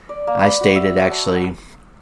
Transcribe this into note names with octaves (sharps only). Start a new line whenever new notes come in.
D5
A#3
B4
F#4
E5
F#4
A5
F#4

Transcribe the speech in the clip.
I stated actually